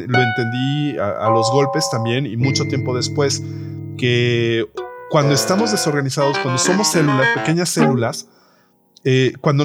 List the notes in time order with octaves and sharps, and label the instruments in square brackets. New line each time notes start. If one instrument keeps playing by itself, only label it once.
[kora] F#5
[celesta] C#5 G5 B5 C6
[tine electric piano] G#2 D3 E4 C7
[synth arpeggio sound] F#4 D6 [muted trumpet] B4
[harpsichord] A2 [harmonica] F4 B4 C5 [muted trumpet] G4
[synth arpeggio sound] D#4 [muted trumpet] F#5
[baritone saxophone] D#4
G3
F3
D2
D#3
F2
G#3
A#3
A2
[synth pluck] A#3 C#4 G4 G#4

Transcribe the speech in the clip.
entendí a, los golpes también, y mucho tiempo después, que cuando estamos desorganizados, cuando somos células, pequeñas células, eh, cuando